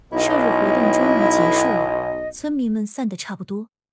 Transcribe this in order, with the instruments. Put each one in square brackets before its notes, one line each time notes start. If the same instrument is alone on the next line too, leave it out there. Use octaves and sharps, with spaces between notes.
[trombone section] B1 [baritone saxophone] E4 [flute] D#5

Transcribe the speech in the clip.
射日活动终于结束了。村民们散的差不多，